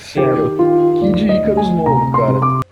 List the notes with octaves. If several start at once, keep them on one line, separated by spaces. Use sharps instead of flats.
D#3 G4
D#3 F4
D2 D5
D#5
D2
G#5
C3 A#5
C6
C3
D6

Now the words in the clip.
sério. Kid Icarus novo, cara.